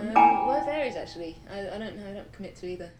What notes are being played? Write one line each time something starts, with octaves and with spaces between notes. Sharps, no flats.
E4 G5 G#5 A#5 B5 D6